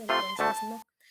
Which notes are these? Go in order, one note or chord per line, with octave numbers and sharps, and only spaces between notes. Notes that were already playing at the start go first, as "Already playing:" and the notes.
C3 A3 F4 C6
D2 D3 A3 A5